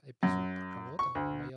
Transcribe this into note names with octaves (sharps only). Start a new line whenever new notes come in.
F#2
C#6
D2